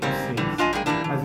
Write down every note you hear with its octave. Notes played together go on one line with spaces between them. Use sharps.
G#2 G3 A#3 C4
A2 D3 E3 G3
D4 F4 D#5 G#5
G3 G#3 A#3 G#4 G5
E3 F3 G3 A#3 D4 E4
E3